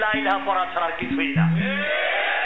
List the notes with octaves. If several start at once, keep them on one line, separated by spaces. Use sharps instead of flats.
C#4
B3
C#4
E3
G3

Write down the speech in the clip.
লাইলাহা পড়া ছাড়া কিছুই না।